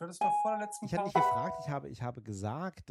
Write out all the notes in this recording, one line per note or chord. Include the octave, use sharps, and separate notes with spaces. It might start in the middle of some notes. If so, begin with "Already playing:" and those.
G#5
B4 E5 F#5 B5